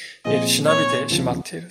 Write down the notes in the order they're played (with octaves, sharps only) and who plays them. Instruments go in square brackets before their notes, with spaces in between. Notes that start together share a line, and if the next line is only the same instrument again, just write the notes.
[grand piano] A#2 F3 C4 F4 G#4 [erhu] D#5
[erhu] C#5
[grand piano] D#2 C#3 F3 C4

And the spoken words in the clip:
いる、しなびてしまっている。